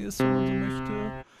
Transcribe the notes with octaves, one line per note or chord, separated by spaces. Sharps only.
C3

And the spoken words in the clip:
ist, wenn man so möchte.